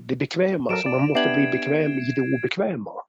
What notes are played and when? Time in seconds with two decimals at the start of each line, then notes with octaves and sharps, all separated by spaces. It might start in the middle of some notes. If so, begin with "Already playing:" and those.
0.69 F#3 A4 A#4 D7 E7
0.86 D5
1.15 B3 D4 G4 E5 G#6 C7 F#7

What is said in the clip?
det bekväma, så man måste bli bekväm i det obekväma.